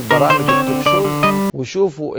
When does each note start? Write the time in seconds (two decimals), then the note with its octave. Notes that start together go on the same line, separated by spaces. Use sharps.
0.11 D3 A#4
0.29 D3 C5
0.48 C4 C#5
0.67 D3
0.86 D3 D5
1.04 D3
1.23 G3 D#5